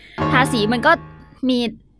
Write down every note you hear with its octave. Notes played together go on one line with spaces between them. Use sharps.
D#2 G#2 C#5